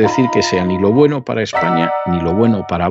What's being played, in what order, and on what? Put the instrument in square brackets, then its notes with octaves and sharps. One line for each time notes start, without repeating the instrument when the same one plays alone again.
[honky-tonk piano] D#4 F4 F5 A#5 B5
D5 D#5 F#5 A#5 E6 B6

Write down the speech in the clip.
decir que sea ni lo bueno para España, ni lo bueno para